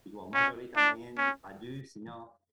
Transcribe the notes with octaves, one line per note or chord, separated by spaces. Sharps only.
C#4
D4
C#4